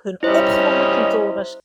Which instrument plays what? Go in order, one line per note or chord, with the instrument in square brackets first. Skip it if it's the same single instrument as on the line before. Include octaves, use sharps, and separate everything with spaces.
[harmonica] G3 C#4 D#5 [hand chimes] E4 C5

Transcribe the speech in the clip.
hun opgewonden clitoris